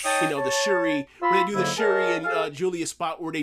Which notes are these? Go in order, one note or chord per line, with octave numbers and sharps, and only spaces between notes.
D#4 C#5 D#5 G5 A5 D#6
C#5 A5
F4 B5 E6
G#2 D3 F#3 A#3 E4
G#4 A#4 C#5 D#5 F5 A5
G#4 A4 F5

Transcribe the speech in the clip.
you know, the Syuri where they do the Syuri and uh, Giulia spot where they